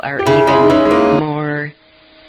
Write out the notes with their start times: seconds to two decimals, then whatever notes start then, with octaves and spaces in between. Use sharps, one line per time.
0.19 G4
0.26 C#3 E4
0.47 G#3 E4
0.63 D#4
0.70 E3 C#4
0.85 G#3
0.91 A#3 D#4